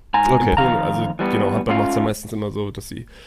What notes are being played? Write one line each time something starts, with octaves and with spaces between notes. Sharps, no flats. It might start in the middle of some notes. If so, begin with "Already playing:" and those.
G#2 G#5 A#5
F2 D#3 F5 A#5
E3 G3 A#3 B3
G#2 A3 C#4 F4 F5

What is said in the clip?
Okay. In Polen, also genau, Handball macht es ja meistens immer so, dass sie,